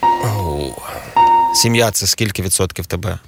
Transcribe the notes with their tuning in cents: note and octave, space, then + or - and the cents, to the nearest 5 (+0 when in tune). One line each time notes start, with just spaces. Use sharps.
A#5 +10
A#5 -15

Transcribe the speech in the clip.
Oh. Сім'я це скільки відсотків тебе?